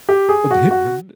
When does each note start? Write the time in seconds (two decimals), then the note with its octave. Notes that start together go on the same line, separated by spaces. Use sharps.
0.09 G4
0.29 G#4
0.51 F#4
0.71 F#4